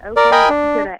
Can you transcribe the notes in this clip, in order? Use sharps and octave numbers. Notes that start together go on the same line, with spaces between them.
A#4 D5
A#4 D#5 G5 G#5 B5
D4